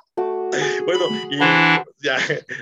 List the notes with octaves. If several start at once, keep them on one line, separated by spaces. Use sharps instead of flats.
A3 F#4 D6
G#4
B5
E3 D4 E4 C5 F#5